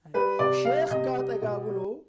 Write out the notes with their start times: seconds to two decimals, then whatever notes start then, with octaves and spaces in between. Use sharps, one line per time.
0.14 G3 B4
0.39 C3 D5
0.65 G3 F5
0.90 C3 D#5
1.17 G3
1.42 B2
1.68 G3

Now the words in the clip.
ሼክ ጋር ጠጋ ብሎ